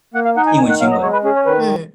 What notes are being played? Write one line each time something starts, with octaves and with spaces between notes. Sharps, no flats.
A#3 F#5
F5
D#4 F#5
G#5
D#3 G#5
F#5
F#3 F5
D#5
G#3 C#5
B4
C#4 G#4
C#5
D#3 B4